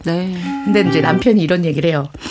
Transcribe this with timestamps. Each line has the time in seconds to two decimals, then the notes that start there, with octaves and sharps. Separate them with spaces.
0.42 C#4
0.85 B2 G4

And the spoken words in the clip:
네. 근데 이제 남편이 이런 얘기를 해요.